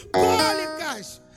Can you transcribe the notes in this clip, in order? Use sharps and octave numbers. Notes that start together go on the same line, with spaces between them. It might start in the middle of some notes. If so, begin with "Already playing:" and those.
F#2
D#4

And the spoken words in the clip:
cólicas?